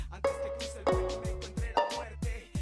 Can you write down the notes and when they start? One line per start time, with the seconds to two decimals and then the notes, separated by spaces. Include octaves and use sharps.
0.24 C#5
0.87 F#4 C#5
1.77 D5 A#5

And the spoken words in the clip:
Antes que cruce el puente y me encuentre la muerte.